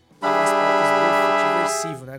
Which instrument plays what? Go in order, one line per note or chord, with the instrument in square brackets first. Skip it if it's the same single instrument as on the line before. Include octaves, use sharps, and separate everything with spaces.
[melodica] G3 D4 B5 [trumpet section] G4 G#4 E5